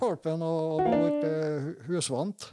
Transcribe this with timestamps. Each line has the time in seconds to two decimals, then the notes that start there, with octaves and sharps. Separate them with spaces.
0.79 F#4
0.85 A#3
0.92 D4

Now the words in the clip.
Valpen og blitt husvant.